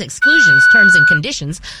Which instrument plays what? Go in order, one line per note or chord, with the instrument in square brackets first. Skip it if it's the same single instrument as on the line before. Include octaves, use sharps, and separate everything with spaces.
[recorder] F#6